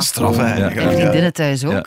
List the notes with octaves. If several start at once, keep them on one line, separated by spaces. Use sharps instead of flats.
G#1 G#2 F3 A#3 A#4
A#1 G#2 F3 C4 C5